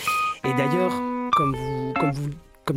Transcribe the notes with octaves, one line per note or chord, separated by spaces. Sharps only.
D#6
B3
D6
A4
C#4 F5 A5 E6